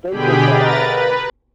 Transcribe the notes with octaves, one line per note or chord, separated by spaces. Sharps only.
B2 D3 G4 G#4 G5 B5
A#4 B4 A#5 A6
B4